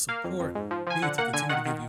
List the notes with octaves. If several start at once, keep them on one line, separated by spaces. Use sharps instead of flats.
A#3 F5
F2
F2
G#2
F3
F3 G#5
D3 F#5
A#3 F#5
D3 G#5
D#3 F#5
D#3